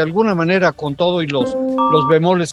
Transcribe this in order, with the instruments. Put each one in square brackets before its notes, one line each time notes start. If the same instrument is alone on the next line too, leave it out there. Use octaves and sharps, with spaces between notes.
[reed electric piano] C4 C5
[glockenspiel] A#5 D6